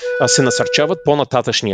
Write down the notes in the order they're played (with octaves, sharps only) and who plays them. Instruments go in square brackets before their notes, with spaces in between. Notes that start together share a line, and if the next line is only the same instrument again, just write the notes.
[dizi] B4